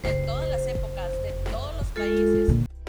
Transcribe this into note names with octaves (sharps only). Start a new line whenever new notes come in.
F#1 C5
G#3 F4 A4
A#2 D3